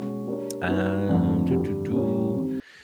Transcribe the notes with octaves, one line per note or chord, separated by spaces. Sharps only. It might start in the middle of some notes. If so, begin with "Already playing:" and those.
Already playing: B2 G#3 C#4 F#4
A#3 D4 G4 A#4 C#5
F#3 A#3 D#4 F#4 B4
F2 D3 F3 A3
G2 D3 G3
G3 A#3 C#4
D#3 G3 C4